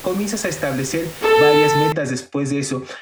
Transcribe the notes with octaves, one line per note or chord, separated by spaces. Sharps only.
A4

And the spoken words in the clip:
Comienzas a establecer varias metas después de eso,